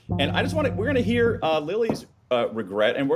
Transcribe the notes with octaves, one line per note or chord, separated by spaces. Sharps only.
A1 G2 F3